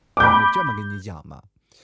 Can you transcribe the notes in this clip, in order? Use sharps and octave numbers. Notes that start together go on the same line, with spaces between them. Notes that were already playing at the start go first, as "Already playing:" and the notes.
B5 D6 G6